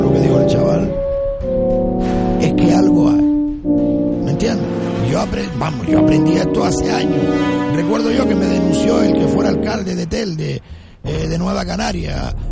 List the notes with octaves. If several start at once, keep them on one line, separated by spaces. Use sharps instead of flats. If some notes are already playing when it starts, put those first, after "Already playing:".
Already playing: D2 C#3 E3 G3
D5
C#5
A2 F#3 B3 C5
D4
A2 F3 A#3 C#4 D4
F#2 D#3 F#3 D#4
D4
D4
D#2 D#3 G#3 C#4
D#4